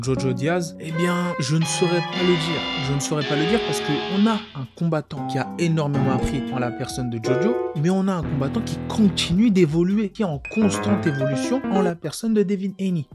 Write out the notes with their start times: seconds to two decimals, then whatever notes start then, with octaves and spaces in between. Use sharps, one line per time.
0.17 F#3 C#4
0.92 C5
1.62 D#2 F3 D5 G#5 B5
2.13 A#3 C4 F5 F#5
3.21 A3 E4 F#4 G#4 D5 G#5
5.17 C3
5.43 G2
5.94 F#2 A#2 C#3 G3
6.18 A#3 E4
6.61 F#5
7.24 F4 F#4 A4 B4 D#5
8.23 E2 B2 E3
10.45 D#7
10.61 G2
10.74 G#2
10.88 A2
11.06 G6
11.21 D#5
11.33 C4
11.44 E4
11.64 A#3
11.75 G#4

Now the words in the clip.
Jojo Diaz, eh bien, je ne saurais pas le dire. Je ne saurais pas le dire parce que on a un combattant qui a énormément appris en la personne de Jojo, mais on a un combattant qui continue d'évoluer, qui est en constante évolution en la personne de Devin Haney.